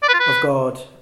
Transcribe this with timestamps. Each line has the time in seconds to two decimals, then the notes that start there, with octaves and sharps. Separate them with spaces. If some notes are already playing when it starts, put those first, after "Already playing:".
0.03 D5
0.09 B4
0.14 F4
0.19 B4